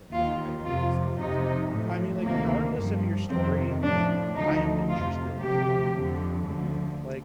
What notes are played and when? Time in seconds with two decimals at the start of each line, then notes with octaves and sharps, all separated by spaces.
0.11 D#2 D#3 F4
0.64 F2 C3 F3 F4
1.17 F2 C3 F3 D#4
1.70 A2 F3
2.23 D2 C3 D#3 A#3
2.77 G2 F3
3.29 F2 C3 D#3 C4
3.83 A2 F3 D4
4.36 D2 D3 F3 D#4
4.88 F2 C3 F3 F4
5.41 D2 C3 F3 G4
5.94 F2 D3 F3
6.47 D2 D3 F3